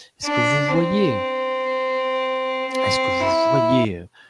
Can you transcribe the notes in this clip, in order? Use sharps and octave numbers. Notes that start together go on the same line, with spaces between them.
D4
C4
C4
E4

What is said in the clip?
Est-ce que vous voyez Est-ce que vous voyez